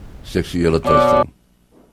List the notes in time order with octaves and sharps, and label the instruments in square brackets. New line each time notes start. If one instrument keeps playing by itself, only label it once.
[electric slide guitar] B2 [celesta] C#5 D5 D6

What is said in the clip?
seksuele teistering?